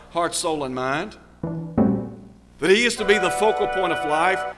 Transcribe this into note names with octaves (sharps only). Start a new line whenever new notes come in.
E3 D4
A#2 G3 A3 C4 C#4 F#4
B4 D5 E5 F#5